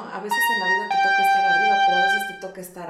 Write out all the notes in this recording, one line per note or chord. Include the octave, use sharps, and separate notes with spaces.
A#5
G5